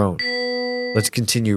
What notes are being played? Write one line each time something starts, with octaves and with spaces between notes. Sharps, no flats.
B3 B6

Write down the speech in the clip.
own. Let's continue